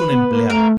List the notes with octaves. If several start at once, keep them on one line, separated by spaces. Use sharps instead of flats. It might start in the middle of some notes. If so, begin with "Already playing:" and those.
Already playing: B4
B3
A#3
A3 A#4